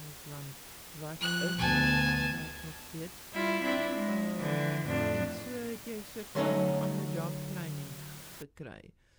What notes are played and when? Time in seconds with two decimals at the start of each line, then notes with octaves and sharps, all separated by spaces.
1.21 F3 F#6
1.58 D2 B3 G#5 A5
3.33 G3 E4 F4
3.63 C4 D4 E4
3.93 G#3
4.37 D3 E3
4.87 F2 A2 D4
6.35 D3 F#3 A3 C#4 D#4